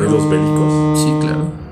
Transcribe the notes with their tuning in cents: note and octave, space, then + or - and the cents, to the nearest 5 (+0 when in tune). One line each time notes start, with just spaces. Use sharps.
D#3 -35